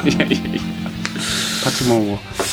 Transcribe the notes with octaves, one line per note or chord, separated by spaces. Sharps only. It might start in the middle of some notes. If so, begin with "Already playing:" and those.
F3 A3 D#4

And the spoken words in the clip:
いやいやいや。パチモンを。